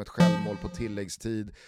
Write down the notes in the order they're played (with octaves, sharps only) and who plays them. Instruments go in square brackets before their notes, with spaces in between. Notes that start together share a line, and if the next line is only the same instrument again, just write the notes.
[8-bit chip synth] F3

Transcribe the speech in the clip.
ett självmål på tilläggstid.